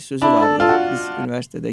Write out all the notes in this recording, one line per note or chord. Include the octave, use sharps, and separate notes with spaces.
D4 E4
A4
F4 A4
F#4